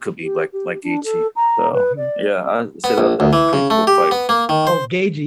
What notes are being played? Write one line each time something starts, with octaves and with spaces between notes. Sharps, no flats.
G4
G4
D4
A4
A#5
B4
D5
B3
A#1
D2
E3
C#3
A3
G4
B3
A#3
D#3
C5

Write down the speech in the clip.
Khabib like like Gaethje. So Mhm. yeah, I say that that was a pretty cool fight. Oh, Gaethje,